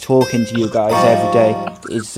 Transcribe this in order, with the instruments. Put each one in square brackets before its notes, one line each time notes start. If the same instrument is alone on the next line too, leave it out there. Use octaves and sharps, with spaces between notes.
[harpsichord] C5
[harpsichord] G#2 F3 G3 [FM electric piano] D#5 A#5 C#6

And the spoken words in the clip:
talking to you guys every day is,